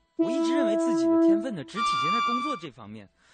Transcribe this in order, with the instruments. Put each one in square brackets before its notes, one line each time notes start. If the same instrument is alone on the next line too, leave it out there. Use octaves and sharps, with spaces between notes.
[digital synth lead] E4
[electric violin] D6 [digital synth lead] F6